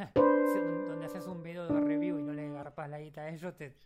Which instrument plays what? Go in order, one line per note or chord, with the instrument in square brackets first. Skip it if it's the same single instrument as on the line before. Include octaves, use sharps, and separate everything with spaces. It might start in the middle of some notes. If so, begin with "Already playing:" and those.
[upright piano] D4 [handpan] B4 C5
[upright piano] D4